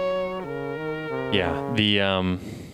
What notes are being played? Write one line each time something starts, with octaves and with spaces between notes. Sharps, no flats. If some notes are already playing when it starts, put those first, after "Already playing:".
Already playing: F#3 C#5
C#3 A#4
D#3
C3
C#3